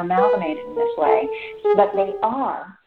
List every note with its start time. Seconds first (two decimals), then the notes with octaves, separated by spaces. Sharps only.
0.18 B4
0.77 A#4
1.06 A4
1.65 G#4
1.94 G4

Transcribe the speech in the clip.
amalgamated in this way. But they are,